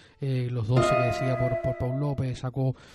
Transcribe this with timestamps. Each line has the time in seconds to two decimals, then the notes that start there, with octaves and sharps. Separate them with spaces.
0.77 F4 D#5 E5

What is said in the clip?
eh, los 12 que decía por, por Paul López, sacó